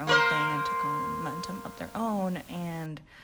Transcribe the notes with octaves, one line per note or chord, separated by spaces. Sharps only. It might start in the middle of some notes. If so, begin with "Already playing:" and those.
A#3 A#4 C5